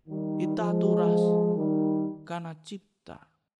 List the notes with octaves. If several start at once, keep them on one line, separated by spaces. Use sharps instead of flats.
D#3 G3
F3 G#3
D#3 G3